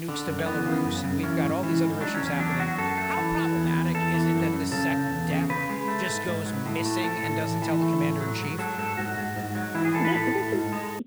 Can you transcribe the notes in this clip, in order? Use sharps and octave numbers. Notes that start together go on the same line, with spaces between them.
D3
F#2
E3 B3
C#3
F#2
F#2
E3 C#4
G#2
E3
G#2
F#3 D4
C#4
E2
C#4
F#3 D4
F#3 F#4
F#2 A4
A3
E3
E3
E2
E2
E2 A4
E3
F#2
F#2
C#3 A4
C#3
E2
C#3
C#3 B4
G#3
A3
G#2
G#2
F#3
A2
A3
A2 A4
A2
E3
E3
A3
A2
F#3
G#2
F#3 A4
G#2 A4
G#2 F#4
G#2
G#2
F#3
E3 E4
G#4
E3 A4
B4
A2 A4
A2
G#2
G#3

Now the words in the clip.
nukes to Belarus, and we've got all these other issues happening. How problematic is it that the Sec Def just goes missing and doesn't tell the Commander in Chief? This, this has